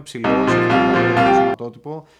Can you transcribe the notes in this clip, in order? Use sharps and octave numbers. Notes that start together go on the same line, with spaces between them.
C2 D#4
A#2 F3
C2 F4
A#2 F3
C2 F4
G4
F4